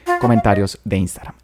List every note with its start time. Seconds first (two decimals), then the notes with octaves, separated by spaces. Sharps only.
0.07 F4
0.22 F#4
0.35 F5
0.49 D#5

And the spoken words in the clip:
comentarios de Instagram.